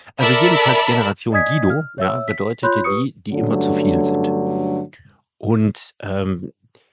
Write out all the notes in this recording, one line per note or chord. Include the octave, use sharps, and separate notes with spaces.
A4 A#4 D5 E5 A5 B5
D5 D#5 G#5 D#6 G#6 B6
F6
C#5 E5 E6
B6
F4 C#5 B5 C6 F#6 G6
G4 B4 C#6 D#6 C#7
G2 D3 F#3 A3 C#4